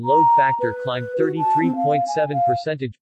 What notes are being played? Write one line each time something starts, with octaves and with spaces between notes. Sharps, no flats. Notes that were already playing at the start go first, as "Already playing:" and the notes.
A#5
B4
F#4
A5
C4
F5
G#5
F5